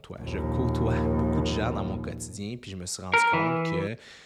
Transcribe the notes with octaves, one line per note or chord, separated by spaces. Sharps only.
A#1 D#2
A#4
E3